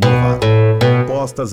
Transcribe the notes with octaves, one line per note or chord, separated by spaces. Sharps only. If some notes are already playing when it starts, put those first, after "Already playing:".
B2
A2
B2